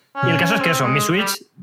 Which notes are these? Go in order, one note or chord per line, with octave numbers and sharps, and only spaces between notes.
C#4
C4
G#3
G3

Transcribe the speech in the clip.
Y el caso es que eso, mi Switch